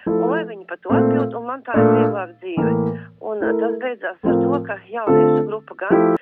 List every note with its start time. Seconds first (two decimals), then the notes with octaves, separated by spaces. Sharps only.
0.06 F3 A3 E4 A4
0.90 A#2 A3 C4
1.74 A#2 A3 D4
2.57 A2 E3 A#3
3.40 A3 E4 A#4
4.23 A2 F3 C4 F4 A#4
5.07 D3 A3 C4 F4 A4
5.90 F3 A3 E4 G4